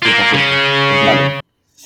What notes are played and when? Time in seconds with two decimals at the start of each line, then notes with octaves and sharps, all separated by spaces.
0.02 A#3 F4
0.33 C#3 C#4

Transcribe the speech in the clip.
cuerpo a cuerpo, el talon.